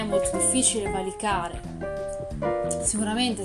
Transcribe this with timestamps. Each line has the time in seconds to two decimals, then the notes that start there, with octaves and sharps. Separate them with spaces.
0.09 F4 C#5
0.32 E4 F4 C5
0.86 G#4
1.30 F4
1.81 G4 D5
2.42 F4 A#4 B4 D5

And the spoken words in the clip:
è molto difficile valicare. Sicuramente